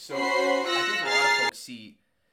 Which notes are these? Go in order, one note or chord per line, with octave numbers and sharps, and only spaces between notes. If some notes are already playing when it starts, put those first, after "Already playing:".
C#4 F#4 C5 B5 C7
F4 E6 F#6 A#6 C#7
G#4 A#5 F6 A6 C7